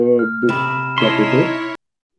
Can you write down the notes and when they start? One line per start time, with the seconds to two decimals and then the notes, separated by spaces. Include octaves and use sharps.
0.19 F6
0.49 C3 B5 E7
0.98 D#4 E4 C#5 A5 C6 B6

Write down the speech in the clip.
Book Club itu,